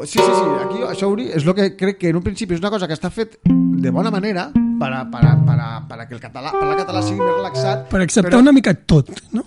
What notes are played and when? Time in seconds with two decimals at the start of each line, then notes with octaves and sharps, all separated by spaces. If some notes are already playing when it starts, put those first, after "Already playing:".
0.17 F#3 G3 A#4 C#6
3.46 F3 C4
4.55 A#3
5.22 A2 C3 D#3
6.53 G4
6.89 G#2
7.19 B4
7.53 C3